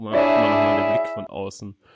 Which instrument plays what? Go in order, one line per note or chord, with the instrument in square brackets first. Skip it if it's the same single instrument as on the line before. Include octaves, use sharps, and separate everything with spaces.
[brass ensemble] D4 [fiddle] E4 G#4 [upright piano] C#5 D5 [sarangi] E5